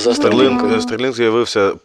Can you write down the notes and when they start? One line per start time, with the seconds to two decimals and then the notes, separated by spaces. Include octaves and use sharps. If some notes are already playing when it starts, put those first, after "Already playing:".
0.06 B3
0.16 D4
0.26 G#3
0.37 D4
0.47 B3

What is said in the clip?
за Старлінг, Starlink. З'явився